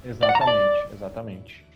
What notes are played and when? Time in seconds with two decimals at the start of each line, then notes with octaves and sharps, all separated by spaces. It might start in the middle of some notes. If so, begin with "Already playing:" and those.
0.23 D5
0.29 F#5
0.35 A#5
0.41 A5
0.47 D5